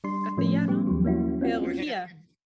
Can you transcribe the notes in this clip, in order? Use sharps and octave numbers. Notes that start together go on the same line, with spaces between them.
G3 D4 C6
A2 F3 A3 C#4
G3 B3 G4
D#2 F3 F#3
A#3 C#4 E4 F#4
C4 C#4 F4 F#4